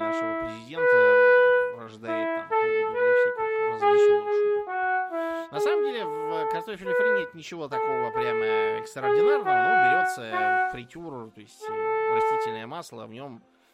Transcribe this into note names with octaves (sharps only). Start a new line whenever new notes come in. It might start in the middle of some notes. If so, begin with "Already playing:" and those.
Already playing: E4
B4
E4
A4
B4
A4
G#4
G#4
F#4
E4
G#4
A4
B4
A4
A4
G#4
F#4
F#4
A4